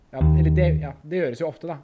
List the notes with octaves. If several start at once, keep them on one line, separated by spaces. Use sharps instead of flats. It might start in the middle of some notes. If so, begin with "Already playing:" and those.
D#2